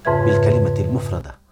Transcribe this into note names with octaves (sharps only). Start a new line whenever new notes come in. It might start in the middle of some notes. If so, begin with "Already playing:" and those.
F2 G#2 C#3 B4 E5 G#6